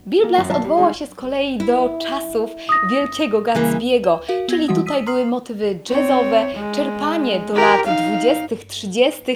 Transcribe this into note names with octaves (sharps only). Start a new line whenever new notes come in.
A#3
F#2 C7
B1 A5
G3
G3 G#3 D#4 G#4
E4
D#6 A#6
C#3 E3 A#3
B4
F#4 A#4 F5
B3 G#6 A#6
E3 G3 G#3 F#4 F#5 D#6
D#6 E6 B6 D#7
A#5 C6 D#6 F6 C7 F#7
C4 C#5
G#3
G4 A#4
D#4 F5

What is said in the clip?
Bill Blass odwołał się z kolei do czasów wielkiego Gatsby'ego, czyli tutaj były motywy jazzowe, czerpanie do lat 20., 30.